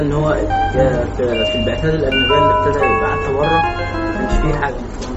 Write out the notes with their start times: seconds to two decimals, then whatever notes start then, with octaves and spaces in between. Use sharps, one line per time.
0.17 D#4
0.50 G5
0.74 D2
1.31 D#5 D7 F7
2.12 F#6 D7 F7
2.29 G#4 D#5 B5 E6
2.79 A4 G5 C#6 G#6 C#7 E7
3.43 G#5
3.64 F4
3.79 C5
3.94 E4
4.15 G#3
4.29 F4
4.45 D3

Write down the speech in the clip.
إن هو آه، في, في البعثات الأجنبية اللي ابتدى يبعتها بره ما كانش فيه حاجة من الكلام